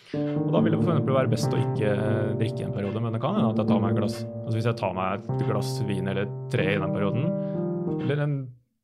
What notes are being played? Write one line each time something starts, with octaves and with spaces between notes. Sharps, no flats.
D3
D#3
A2
A#2
C3
C3
A#2
A2
A#2
A2
A#2
C3
D#3
G3
G3
F3
D#3